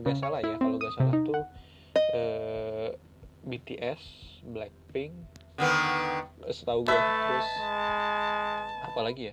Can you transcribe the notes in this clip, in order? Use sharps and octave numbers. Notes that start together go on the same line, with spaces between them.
C#3
C#5
E4
C4
D#6
C3
D#4
F#5
D#5
D3 D#3 B3
A3 B4 D#5 E5 A5
G#3